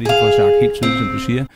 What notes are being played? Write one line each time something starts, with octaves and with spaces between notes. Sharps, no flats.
G#4 F5
C4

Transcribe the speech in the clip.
ligesom får sagt helt tydeligt, som du siger,